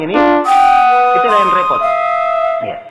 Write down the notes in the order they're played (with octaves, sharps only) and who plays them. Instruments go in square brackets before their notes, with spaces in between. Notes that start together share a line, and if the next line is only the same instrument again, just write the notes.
[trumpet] D4 [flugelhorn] F4
[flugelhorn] F#5 [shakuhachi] G5 [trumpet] D#6
[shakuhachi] B4
C6
[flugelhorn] E5 [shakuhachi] F5